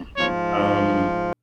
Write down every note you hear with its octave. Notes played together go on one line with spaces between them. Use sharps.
G#2 F3 C#5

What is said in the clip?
mhm. ähm,